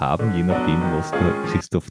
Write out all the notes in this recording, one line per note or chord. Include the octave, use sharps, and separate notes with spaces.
D3
F#3 B3 D4
D#3
G#3 C#4 F4 G#4
F3